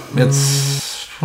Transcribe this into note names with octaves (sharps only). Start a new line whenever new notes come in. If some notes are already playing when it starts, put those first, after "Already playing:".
C#3